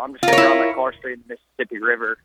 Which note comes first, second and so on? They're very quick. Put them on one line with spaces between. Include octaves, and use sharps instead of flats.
F4 A#4 C#5 E4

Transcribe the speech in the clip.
I'm just going to drive my car straight in the Mississippi River.